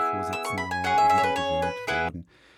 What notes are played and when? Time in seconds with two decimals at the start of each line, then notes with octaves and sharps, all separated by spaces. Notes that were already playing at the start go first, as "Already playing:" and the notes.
Already playing: B3 E4 G#4 E6
0.33 E6
0.45 C#6
0.58 B5
0.71 G#5
0.84 C#4 G#4 F#5
0.98 E5
1.10 E5
1.18 C#5
1.23 B4
1.36 C#5
1.62 B4
1.87 B3 E4 G#4 B4